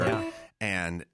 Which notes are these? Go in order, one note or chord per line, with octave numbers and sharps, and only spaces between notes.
C#5
G4
E4